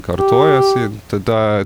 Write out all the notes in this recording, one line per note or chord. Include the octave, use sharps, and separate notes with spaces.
G4